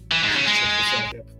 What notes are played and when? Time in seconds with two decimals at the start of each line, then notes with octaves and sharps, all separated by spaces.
0.12 E3
0.24 G#2
0.36 C#3
0.47 G#3